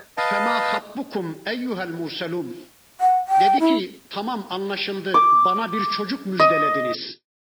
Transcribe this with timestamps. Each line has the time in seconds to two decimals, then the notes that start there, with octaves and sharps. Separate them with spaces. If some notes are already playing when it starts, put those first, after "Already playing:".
0.17 B4 D#5 F5 A5
3.01 F#5
3.28 G5
3.60 E4
5.14 D6
6.40 D#5